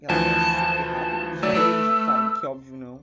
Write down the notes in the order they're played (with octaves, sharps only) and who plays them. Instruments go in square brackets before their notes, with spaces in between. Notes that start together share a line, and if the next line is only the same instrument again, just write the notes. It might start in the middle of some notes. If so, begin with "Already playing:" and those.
[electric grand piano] D2 E3 F3 [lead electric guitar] A5
[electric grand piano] F#3 D5 E6 [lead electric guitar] A3
[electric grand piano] A4 B4 D7 [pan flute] E6